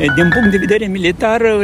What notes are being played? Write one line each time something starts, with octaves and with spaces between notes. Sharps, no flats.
F#6
G#6
A6
G#6